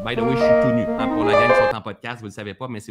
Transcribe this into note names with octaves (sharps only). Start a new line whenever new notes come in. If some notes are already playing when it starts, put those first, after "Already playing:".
Already playing: D5
A#3
D#5
A#3
C4
D#4
G#4
D5
C5